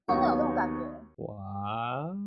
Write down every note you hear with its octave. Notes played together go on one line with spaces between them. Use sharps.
D#2 D#3 F#3 B3 D#4 C#6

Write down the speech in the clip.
真的有这种感觉哇！